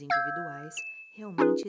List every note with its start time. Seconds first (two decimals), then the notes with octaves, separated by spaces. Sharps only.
0.10 F5 E6 G6 G#6
0.77 E7
1.38 C#4 D#4 F4 G#4 B4